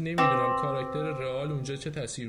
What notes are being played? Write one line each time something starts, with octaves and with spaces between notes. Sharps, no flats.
C4 B4 G5 D6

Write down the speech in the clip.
نمی‌دونم. کاراکتر رئال اونجا چه تاثیر